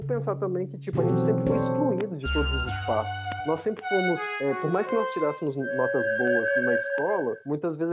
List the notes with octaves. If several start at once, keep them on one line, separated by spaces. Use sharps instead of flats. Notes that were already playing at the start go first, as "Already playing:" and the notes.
C#3
B2 D#3 F#4 G4 A4
E3 F#3 C4
C4 D4 G4 A4 C5 C#5
C#2 F6
G2 F#5
F#5
F#5
G#4
F#4
C5
C#5 G6